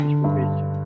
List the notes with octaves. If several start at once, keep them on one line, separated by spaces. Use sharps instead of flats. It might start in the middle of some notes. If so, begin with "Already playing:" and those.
Already playing: D3
G2